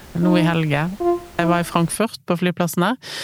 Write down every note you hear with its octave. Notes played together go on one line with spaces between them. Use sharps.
D#4
F4
E4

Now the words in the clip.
nå i helga. Jeg var i Frankfurt, på flyplassen der,